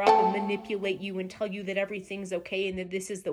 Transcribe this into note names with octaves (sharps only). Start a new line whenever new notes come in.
A3 G5 A5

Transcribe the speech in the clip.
up and manipulate you and tell you that everything's okay and that this is the